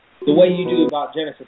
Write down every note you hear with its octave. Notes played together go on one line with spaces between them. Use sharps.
F#4
F3 G#4
F#4
B3 D#4 F#4 B4